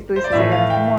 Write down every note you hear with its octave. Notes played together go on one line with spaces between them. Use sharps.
C5
D5
A2 E3 A3 E5
F5
G5